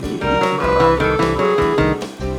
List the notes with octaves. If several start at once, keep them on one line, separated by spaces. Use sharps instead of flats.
G3 A#4
F#3
F3 B4
E3
D#3 A4
E3
F#3 G#4
E3
D#3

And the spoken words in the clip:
Kerigma Radio.